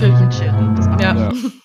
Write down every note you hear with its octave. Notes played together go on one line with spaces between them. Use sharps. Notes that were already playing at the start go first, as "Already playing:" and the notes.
Already playing: B2
B3 F#4
G#2 B2
A3 E4
F#2 B2
A3 E4